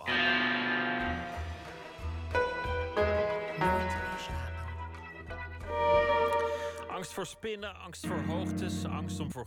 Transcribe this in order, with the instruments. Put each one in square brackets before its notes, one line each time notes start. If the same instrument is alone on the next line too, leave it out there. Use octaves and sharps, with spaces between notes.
[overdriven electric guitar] B2 F3
[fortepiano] B4
G#3
F#3
[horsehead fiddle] A#4 D5
[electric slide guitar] F#2 D#3 F3 A3 D#4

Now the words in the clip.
album. Nooit meer slapen. Angst voor spinnen, angst voor hoogtes, angst om voor